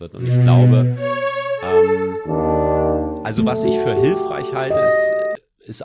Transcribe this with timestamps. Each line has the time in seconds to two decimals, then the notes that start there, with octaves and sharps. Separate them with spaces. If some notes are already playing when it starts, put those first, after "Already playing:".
0.16 B2
0.94 C#5
1.56 A4
2.26 D#2 D4
3.38 A3
3.65 F#4
3.97 G4
4.71 D#5